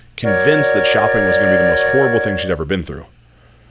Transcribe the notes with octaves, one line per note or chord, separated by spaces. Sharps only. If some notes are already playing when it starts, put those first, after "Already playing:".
F#4 A#4 C#5 D5